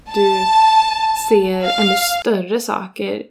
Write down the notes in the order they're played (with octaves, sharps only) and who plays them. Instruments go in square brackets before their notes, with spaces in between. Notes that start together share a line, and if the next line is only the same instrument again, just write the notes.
[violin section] A5
F5